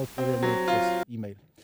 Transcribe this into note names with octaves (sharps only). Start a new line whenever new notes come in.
C4
F#3
F4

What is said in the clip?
odpowiemy przez e-mail.